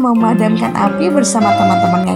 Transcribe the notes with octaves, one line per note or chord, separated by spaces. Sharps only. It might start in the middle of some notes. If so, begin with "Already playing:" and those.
F3
G3 C#4
G#2 E4 F5